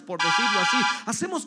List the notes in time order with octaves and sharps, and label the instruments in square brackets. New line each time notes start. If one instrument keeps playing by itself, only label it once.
[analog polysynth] G#5 B5 D6 F6 G6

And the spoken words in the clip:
por decirlo así. Hacemos